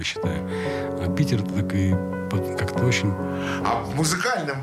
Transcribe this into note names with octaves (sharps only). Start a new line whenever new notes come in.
A4
F#2 B4
A4
C#3 F#3
A4
F#2
C#3 F#3
F#2 B4
B4
C#3 F#3 F#4
G#4
F#2 B4
C#3 F#3
C#2